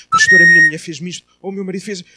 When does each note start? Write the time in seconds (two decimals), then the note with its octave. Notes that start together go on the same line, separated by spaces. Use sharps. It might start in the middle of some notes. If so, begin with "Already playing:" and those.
0.12 E6
0.20 A6
0.27 A#6